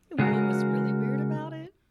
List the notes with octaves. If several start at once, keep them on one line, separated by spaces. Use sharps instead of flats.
C#3 G#3 F#4 A#4